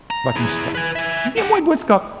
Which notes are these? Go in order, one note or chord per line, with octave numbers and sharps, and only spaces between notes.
A#5
E4 G#4
B4 G#5
E5 G#5
G4 F#5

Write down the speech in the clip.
wat moes sterf. Dis nie 'n mooi boodskap